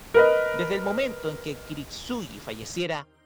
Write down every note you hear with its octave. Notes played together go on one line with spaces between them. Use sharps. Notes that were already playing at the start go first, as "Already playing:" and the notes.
A#4 B4 D#5